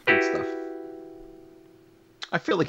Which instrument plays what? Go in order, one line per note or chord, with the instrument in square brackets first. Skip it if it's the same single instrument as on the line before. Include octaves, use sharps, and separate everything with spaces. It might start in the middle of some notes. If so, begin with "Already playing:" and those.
[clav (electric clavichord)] E4 F#4 G4 B4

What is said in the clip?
Good stuff. I feel like